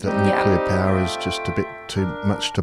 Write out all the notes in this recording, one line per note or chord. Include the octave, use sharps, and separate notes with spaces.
G3 C4 D#4 G4 D#5
A3 F4 E5 G5
D4 A#4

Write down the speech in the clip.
that Yeah. nuclear power is just a bit too much to